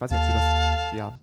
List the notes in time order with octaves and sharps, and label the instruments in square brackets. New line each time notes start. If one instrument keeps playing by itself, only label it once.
[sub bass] D#2 [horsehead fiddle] A4 A5 [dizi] F5